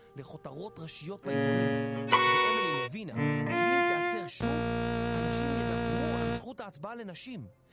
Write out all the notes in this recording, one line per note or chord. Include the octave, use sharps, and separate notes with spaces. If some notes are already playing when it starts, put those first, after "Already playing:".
A#2 C#3
F#4 A#4 B4 B5 C#6
A#2 D3
F4
A#1 A#3